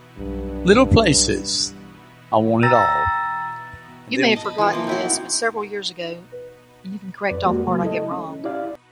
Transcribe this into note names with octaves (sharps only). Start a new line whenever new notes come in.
B1 G2
G5 A#5 E6 A6 A#6
D#5 A5
B5
E3 F3
A#3 F4
C4 E4 F#4
F2 B4 D5
G#3 A#3 F#4 G4
C#3 F#3 A3 A#3
E4 A4 D#5
C#4
E4 G4 D5 F5